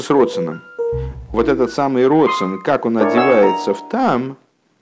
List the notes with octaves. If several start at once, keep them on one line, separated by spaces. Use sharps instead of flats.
B4
B4
F6
A#4
C2
A#1
A1
E4
F#6
D5 C6 D#6
D4 E4 A4 A#4 C#5 D5
F#4 C#5 D#5 G#5 E6
A#5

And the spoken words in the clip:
с Родсоном. Вот этот самый Родсон, как он одевается в там,